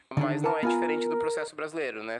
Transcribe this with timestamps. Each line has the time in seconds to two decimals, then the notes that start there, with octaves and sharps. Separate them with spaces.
0.17 D3 D#3 D4
0.44 A#4 F#5 A5
0.63 B3 F4 G#5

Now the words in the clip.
Mas não é diferente do processo brasileiro, né?